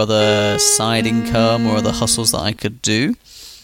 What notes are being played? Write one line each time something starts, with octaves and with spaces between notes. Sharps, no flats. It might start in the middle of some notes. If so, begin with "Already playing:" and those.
G#4
A#3